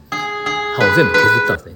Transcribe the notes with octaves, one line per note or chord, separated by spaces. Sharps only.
G#4
G#4
B4
B4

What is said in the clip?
歯を全部削ったんですね。